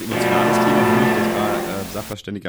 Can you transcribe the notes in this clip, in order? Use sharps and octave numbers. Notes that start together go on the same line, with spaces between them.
B2 F3 G3 A3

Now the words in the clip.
emotionales Thema mhm. für mich. Ich war äh, Sachverständiger